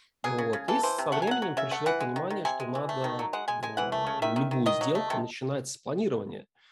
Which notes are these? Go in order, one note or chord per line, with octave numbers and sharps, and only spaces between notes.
F#3 G#4
C#3
C#3
E3 A4
E3 C5
C3
A3 F#5
G#5
F#3 F#5
F#3
C#3 E5
A3 F#5
E3 F#5
G#3
D#3
D#3
C3 G#5
G#3
E3
A3
D#3
F#3
G#3 F#5
G#3 G#5
G#3 G#5
E3 F#5
A3
C#3
D#3 E5
D#3
D#3
D#3 D#5
F#3
A3
C3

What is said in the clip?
Вот. И со временем пришло понимание, что надо э, любую сделку начинать с планирования.